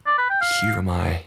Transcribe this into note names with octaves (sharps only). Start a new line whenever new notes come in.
D5
B4
G5
F5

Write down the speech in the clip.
here am I